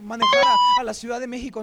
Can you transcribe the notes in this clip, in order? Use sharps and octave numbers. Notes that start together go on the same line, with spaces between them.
C6
C#5
B5